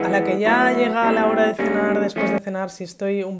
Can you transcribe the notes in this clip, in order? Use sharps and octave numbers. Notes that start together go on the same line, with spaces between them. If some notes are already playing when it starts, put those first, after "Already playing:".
Already playing: E3 G#3 B3
A2 F#3 B3 E4
A#2 G3 C4 E4
D3 G3 A#3 C#4
F3 A3 C#4